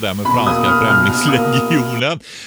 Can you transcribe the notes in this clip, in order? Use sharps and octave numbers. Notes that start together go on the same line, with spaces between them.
B2 B5
A#3 D#6
B2 F6
B2 F6
B2 F6
A#3 D#6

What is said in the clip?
där med franska främlingslegionen.